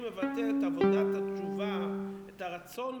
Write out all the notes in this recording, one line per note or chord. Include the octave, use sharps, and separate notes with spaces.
C#4
G3 G4